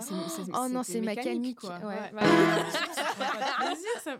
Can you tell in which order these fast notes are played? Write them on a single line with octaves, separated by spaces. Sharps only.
G#3 E3 F4 E4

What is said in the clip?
C'est- c'est- Oh non, c'était c'est mécanique. quoi. Ouais. ça prend pas de plaisir, ça.